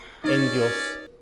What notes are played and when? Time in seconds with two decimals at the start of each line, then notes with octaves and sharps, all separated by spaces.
0.24 C#4 D#4 C#5 D5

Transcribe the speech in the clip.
en Dios